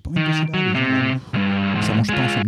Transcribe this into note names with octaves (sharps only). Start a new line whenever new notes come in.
D#3
F#3
C3
C2 G2
E2 G#2
G#3 F4